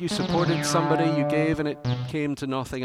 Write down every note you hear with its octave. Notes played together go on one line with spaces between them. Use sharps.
G#3
F#3
F3
D#3
D3
B2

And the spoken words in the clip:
You supported somebody, you gave, and it came to nothing.